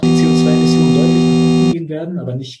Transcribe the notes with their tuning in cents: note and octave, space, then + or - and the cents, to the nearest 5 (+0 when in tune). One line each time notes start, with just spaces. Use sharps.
E3 +0 B3 -5 G4 -40